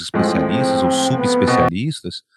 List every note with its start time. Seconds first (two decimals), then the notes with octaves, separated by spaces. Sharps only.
0.14 A2 F3 G#3 C4
0.31 C4
0.48 C4
1.15 B3
1.47 B2 C4